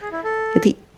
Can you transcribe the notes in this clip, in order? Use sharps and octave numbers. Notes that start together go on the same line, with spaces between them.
G#4
E4
A4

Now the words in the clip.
Γιατί